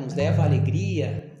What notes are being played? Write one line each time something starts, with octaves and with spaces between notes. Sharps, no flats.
F3
G#2
D3
D#3